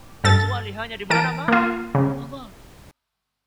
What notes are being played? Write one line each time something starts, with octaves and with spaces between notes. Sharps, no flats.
G2 A4 A6
E3 A#4 A5 D7
A#3 F4
C#3